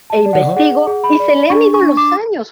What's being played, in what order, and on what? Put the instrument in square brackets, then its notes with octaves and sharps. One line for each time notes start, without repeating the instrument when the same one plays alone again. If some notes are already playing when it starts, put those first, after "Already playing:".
[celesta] A5
D5
F#5
G#4 F#5
G#4
B5
D5
D4 C#6
C#6
D4
D6